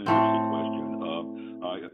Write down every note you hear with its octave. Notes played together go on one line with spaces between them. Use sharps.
A2 A3 C4